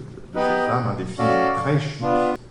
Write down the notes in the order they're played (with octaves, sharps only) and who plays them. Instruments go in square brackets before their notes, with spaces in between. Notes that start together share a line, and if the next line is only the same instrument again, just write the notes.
[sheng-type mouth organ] B3 D#4 G4 B4 D#5
C#4 F#4 A4 D5 F5
B3 D4 F4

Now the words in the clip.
de, ces femmes, hein, des filles très chics,